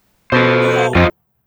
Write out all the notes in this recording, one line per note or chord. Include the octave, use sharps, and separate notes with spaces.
B2 A4 C5
F2 F4 C5 D#5